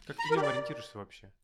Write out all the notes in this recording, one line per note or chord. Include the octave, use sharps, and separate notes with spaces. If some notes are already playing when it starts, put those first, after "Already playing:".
A#5
B5
A#4
G4
D5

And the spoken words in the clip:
Как ты в нем ориентируешься вообще?